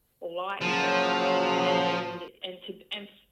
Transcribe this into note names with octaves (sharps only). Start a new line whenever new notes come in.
A#2 C#3 F3 F#3